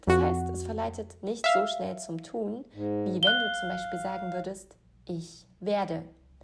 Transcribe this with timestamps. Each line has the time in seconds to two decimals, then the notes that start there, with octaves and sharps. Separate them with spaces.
0.08 F2 F#4
1.44 E5 F5
2.74 G#2
3.23 F5 F#6 G7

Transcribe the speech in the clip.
Das heißt, es verleitet nicht so schnell zum Tun, wie wenn du zum Beispiel sagen würdest, ich werde.